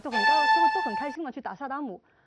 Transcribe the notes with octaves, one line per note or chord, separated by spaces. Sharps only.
A5